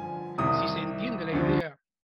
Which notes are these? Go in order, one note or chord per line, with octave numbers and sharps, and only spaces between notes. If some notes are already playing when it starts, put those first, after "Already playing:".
Already playing: G2 D3 F3 G#5
C2 C3 D#3 D#6
D2 D3 F3